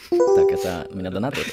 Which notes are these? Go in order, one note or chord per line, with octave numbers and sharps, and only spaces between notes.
F4
B4
G4